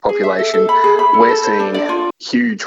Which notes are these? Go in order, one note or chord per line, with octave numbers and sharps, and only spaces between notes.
G#4
E5
A4
A4
B5
G#4
B5
A4
A4
C5
D4
D5
F4